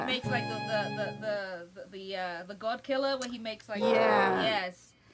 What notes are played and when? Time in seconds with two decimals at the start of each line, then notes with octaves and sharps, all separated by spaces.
0.24 A#2 C#3 G#3 G#5
3.80 C2 G#2 B2 A#4 C5